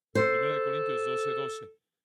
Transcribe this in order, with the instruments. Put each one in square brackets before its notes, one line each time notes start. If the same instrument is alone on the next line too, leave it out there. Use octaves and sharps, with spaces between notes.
[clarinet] A4 [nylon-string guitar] C5